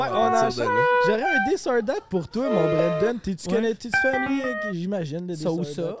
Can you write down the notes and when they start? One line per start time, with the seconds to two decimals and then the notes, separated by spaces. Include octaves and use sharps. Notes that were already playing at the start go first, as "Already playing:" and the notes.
0.10 F#4
0.66 B4
1.22 G5
2.44 F4 A4 D#5
3.94 G5
4.13 G4
4.26 C#4
4.44 D#5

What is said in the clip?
ouais, à on partir de là. J'aurais un that pour toi, mon Brandon. T'es-tu Ouais. connais- t'es-tu familier, j'imagine, le Ça ou ça.